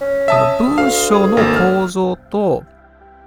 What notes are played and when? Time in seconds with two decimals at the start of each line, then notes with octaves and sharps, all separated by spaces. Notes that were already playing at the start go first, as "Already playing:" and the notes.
0.01 C#4
0.28 E5 A5 D#6
0.78 D2 F5
1.14 G#4
1.37 G#1 A#3
1.56 F6